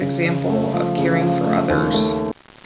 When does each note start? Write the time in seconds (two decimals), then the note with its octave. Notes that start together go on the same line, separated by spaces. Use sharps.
0.01 C#3
0.26 C#3
0.50 A3
0.74 F3
0.98 C#3
1.21 F3
1.46 A3
1.70 D#2
1.94 A3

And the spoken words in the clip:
example of caring for others.